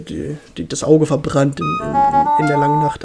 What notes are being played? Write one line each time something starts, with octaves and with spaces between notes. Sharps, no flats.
D#6
A3
C#4
C#4
D4
F5
D4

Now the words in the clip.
Die, die, das Auge verbrannt in, in, in der langen Nacht.